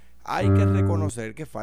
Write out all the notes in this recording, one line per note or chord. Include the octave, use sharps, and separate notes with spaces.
G2